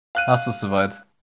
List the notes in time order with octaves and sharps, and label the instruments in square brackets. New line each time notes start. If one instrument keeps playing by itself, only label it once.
[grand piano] F5 F#6 D#7